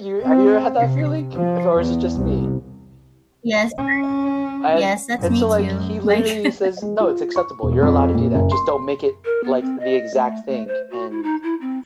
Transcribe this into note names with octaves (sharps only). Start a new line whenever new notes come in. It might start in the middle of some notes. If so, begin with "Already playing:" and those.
C4
C3
F3
E2
C2
C#4
F#2
G#3
F4
C#6
E1
F2
A#2
F#1
C6
A#4
B3
C4
D#5
A3
A3
C5
F#4
E4
D#4
E4
C4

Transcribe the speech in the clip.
You have you ever had that feeling, or is it just me? Yes, And, yes, that's and me so like too. he Like- literally says, no, it's acceptable. You're allowed to do that. Just don't make it like the exact thing. And